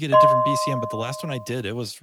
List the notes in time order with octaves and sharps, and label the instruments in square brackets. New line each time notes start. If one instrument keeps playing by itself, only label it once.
[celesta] D#5 C6